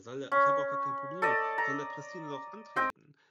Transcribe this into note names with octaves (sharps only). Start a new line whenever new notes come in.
C#4
A4 D5 D#5
A#5
C4 D#5 G5